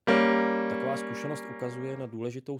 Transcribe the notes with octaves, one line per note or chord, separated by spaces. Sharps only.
G3 A#3 C#4